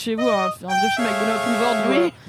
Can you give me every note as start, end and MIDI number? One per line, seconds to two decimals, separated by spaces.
0.17 0.48 75
0.68 0.96 79
0.97 2.03 57
0.97 2.03 68
0.97 2.03 73
0.97 2.03 76
0.97 2.03 77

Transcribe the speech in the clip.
chez vous, un, un vieux film avec Benoît Poulvord où Oui.